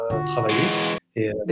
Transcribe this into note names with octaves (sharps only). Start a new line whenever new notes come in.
D3 F4 F#4
E3 G#3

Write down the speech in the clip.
travaillé, et